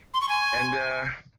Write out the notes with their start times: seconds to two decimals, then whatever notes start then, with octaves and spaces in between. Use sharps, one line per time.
0.14 C6
0.21 C#6
0.29 G#5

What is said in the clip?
And